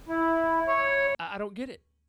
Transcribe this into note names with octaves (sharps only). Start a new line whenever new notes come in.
E4
C#5